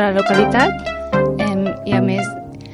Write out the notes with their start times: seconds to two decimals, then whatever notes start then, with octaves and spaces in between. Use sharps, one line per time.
0.19 E5
0.26 F5
0.33 D3 G3 C4 G5
0.60 F5
0.86 E5
1.12 D3 G3 C4 C5
1.40 D5
1.66 E5
1.92 B2 B3 E5
2.18 F5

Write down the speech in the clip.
la localitat. Em, I a més,